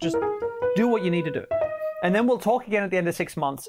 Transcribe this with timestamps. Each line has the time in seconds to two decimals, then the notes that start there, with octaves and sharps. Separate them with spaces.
0.02 E4
0.14 A#4
0.22 G#4
0.42 A#4
0.62 B4
1.51 E5
1.61 D#5